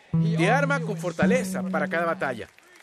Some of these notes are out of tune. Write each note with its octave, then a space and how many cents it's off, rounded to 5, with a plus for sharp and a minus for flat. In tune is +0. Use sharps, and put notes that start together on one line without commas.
E3 -20
F#3 +25